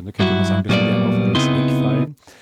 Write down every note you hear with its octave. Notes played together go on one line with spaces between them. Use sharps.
G2 F#3 E4 F#4
A#2 F#3 G3 A#3 B3 D5
C#3 B3 C4 D#4 E4 C6